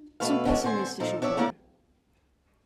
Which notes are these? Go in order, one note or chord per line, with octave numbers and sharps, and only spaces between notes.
B2 A3 B4 F5
D3 E3 G#3 A#3 C#4 D4
D3 C4 C5 G#5
A#2 F3 D#4 A4
D4 C#5 D5 E5
A3 A#3 C#4 E4 D5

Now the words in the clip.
zum pessimistischen Pol.